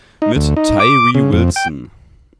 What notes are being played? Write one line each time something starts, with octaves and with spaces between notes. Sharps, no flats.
D#4
D2
D#4
D6
C#3
F2
G5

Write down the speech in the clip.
mit Tyree Wilson.